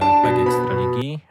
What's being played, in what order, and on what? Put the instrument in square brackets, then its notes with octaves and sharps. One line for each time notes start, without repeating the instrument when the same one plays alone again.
[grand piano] D4 A5
B2
B3 B5
B2